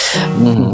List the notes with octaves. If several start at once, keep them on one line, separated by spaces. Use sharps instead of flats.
D#3 F#3